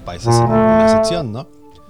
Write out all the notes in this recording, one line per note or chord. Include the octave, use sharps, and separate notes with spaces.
A#2
A3